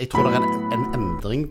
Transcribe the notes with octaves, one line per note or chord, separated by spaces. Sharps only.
A2 F#3 B3 B5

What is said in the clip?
Jeg tror det er en, en endring